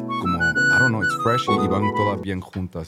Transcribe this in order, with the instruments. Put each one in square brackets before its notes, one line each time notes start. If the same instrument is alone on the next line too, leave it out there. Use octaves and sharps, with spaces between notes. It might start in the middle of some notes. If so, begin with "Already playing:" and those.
Already playing: [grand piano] B2 A3 E4 A4 C#5
[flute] C#6
E6
F#6
[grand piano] C#3 E3 B3 [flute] F#6
[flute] F#6
E6
D#6
E6
[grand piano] A2 G#3 B3 F#4 A4 [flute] C#6
[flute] D#6
D#6
B5
B5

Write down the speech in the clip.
como, I don't know, it's fresh y, y van todas bien juntas.